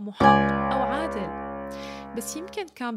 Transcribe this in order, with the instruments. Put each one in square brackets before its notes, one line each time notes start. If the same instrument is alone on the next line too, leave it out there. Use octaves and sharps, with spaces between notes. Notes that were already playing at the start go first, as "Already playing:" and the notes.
[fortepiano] C#2 [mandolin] D5 G#5